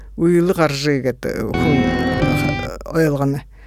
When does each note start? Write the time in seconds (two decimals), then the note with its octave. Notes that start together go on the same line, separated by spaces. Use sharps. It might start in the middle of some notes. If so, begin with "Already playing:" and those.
1.54 G#1 E2 B2 C4 F#4
2.22 D3 G4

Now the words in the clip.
уйлы гаржы гэдэг хүн ойлгоно.